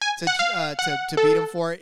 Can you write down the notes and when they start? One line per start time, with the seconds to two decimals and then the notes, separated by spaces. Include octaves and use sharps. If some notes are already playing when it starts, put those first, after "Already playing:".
0.01 G#5
0.27 F#5
0.39 F5
0.79 F#5
1.17 A4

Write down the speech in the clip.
to uh, to to beat him for it.